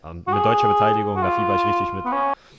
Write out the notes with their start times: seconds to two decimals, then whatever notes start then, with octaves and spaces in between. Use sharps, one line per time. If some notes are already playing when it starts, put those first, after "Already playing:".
0.28 F#4
0.33 G#4
1.16 F#4
1.23 F4
2.05 B3
2.12 C#4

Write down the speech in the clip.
Und mit deutscher Beteiligung, da fieber ich richtig mit.